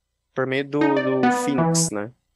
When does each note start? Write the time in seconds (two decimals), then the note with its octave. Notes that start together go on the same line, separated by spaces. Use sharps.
0.81 D#4
0.96 D5
1.23 B3
1.58 E3